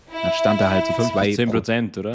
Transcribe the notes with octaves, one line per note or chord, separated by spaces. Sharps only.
E4